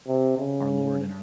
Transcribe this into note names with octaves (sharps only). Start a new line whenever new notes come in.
C3
C#3